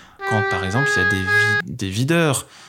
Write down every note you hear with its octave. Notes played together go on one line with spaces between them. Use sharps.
G4
G#4
G#4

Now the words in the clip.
quand par exemple il y a des, des videurs